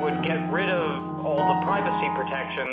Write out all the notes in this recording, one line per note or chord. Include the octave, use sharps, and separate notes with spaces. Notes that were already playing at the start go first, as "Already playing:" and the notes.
Already playing: F2 D#3 F#5
F2
G#3
F2
D#3
F2 F#5 A#5
G#3 G#5 B5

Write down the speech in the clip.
would get rid of all the privacy protection